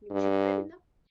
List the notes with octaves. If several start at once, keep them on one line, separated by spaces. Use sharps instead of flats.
G2